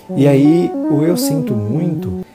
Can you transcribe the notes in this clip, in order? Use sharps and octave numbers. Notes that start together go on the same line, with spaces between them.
F#3
D#3
F#4
C#4
D#4
B3
C#4
B3
G#3
D#3
F#3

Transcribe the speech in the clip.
E aí o eu sinto muito